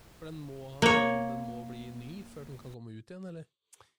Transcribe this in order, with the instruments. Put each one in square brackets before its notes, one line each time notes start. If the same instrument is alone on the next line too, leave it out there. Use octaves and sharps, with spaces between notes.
[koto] A#3 C#5